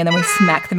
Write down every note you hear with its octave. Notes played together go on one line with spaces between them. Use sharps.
B5
B4
A4
G#4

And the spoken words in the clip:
and then we smack them